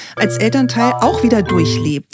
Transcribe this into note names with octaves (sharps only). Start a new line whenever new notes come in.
B2 F4 D5 G#6
D#5 F#5 A5 B5 D6 E6
E2 A4
A2 B3 G4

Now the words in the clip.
als Elternteil auch wieder durchlebt.